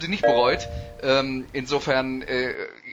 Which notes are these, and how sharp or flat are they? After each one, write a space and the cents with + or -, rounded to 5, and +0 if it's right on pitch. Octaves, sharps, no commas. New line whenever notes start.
A#4 +15 D5 +0 F5 +0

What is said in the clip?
sie nicht bereut. Ähm, insofern äh,